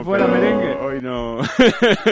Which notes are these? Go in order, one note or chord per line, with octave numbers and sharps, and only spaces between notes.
B3 C#4 B4
C#4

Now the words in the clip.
fuera merengue. Hoy no...